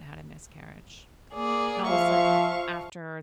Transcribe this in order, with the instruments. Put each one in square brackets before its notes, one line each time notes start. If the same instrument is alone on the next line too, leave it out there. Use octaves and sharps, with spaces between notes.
[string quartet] A#3 G#4 D5
[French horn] F3 [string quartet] E5 F5 C#6